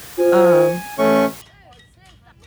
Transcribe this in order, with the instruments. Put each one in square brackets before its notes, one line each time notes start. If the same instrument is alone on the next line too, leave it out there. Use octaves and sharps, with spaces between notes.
[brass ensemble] F4 C5 [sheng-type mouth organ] G#5
[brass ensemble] A1 [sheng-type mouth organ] A3 C#4 C#6